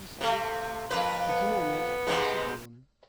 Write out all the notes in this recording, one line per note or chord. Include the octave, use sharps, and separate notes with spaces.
C3 A3
F2 A#3 B4
B3
G#2 C3 G#3